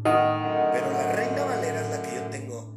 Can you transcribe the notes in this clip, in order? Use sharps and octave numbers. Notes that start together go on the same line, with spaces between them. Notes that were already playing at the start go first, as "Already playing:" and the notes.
D#3 D#5 F#5
F#2 D3